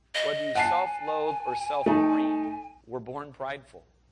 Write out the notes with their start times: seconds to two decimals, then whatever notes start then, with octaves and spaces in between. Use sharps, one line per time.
0.15 D#5
0.55 F#5 G#5 A5 C7
1.86 A3 D#4